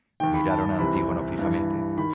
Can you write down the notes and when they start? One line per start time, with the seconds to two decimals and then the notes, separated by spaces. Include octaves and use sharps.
0.20 D#2 D#3 G5
0.34 B5
0.50 A5
0.64 A5
0.79 C2 C3 E3 B5
1.39 G2 E3
1.97 D#3 B5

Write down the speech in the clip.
miraron a Antígono fijamente.